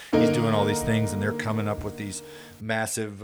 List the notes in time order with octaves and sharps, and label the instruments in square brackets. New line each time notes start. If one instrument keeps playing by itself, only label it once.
[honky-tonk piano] D3 A#3 D#4 A#4